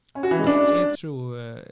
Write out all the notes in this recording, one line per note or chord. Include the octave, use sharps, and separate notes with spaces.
C#4
F#4
E3
G#3
D4